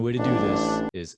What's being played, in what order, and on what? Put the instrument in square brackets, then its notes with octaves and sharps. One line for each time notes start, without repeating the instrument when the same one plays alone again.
[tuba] A1 [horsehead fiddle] D4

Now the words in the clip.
way to do this is